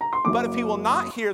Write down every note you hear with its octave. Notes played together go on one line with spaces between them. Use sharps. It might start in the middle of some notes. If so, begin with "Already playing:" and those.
A#5
C6
F#1 F#2 F#3 A#3 D6
D#6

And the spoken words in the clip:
But if he will not hear